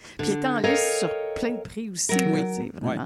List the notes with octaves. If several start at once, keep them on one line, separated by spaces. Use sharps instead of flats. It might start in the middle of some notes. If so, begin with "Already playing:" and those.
D3
A4 A#4 C#5 D#5 F5 G5
F#3 A#4